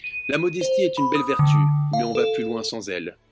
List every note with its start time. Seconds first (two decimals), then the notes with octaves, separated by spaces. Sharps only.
0.04 D#7
0.61 C5
0.97 B5
1.15 D#6
1.39 D3
1.93 F5
2.15 A4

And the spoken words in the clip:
La modestie est une belle vertu, mais on va plus loin sans elle.